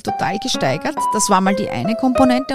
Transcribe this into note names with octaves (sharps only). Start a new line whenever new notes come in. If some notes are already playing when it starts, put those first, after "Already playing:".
G5
C#4
B5
C5
E5
D#5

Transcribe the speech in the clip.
total gesteigert. Das war mal die eine Komponente.